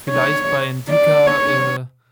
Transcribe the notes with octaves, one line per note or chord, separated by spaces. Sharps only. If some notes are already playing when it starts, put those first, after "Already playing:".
C#5
D5
C#5